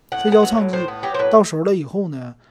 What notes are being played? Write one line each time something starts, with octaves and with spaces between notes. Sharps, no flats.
A2 F#5
B3 F#5
F#3
A2
A2 C5
B3
F#3 G4
C5
A2 B4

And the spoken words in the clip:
黑胶唱机。到时候了以后呢，